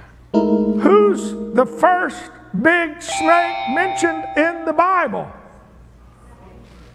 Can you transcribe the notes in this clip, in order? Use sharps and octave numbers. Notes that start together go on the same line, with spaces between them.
G#3 A3 D#4 E4 A#4
E5 G5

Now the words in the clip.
Who's the first big snake mentioned in the Bible?